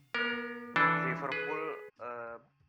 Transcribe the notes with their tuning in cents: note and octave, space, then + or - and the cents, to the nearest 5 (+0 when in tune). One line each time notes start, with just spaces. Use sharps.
B3 -45 A#4 +0
E3 +0 D4 +0 A4 +0
G#4 +25 B4 +0